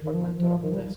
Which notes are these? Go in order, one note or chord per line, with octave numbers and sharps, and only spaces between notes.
D#3
F3
F3
D#3
G3